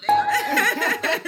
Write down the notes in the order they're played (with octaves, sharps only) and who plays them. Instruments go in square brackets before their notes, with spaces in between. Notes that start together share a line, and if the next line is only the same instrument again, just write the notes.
[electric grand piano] G#5